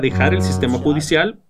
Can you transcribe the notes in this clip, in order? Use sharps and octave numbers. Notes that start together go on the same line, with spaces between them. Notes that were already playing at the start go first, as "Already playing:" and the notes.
F#2